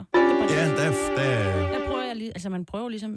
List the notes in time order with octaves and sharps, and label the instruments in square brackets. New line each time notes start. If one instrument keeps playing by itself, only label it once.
[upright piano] C#4 A6 [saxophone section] D4 G4 [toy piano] F4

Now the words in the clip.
Det er bare det, Ja, der, der, Der prøver jeg lige... Altså, man prøver ligesom...